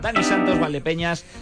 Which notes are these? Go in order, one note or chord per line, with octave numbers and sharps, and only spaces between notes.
B3 D4 D#4 G4 E5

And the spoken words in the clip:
Dani Santos, Valdepeñas,